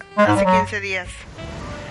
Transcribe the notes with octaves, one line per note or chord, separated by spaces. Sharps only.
G#3
G#2
G3
F#3